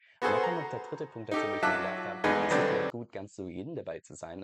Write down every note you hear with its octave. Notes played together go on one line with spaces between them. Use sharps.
B3 F#4 G#4 A4 C5
A#5
D#4 G4 A4
F#3 F4 E5 A5 D6 F#6
A1 E2 G#3 D#4 G#4 B4
D3 F#3 G3 B3 C4 D4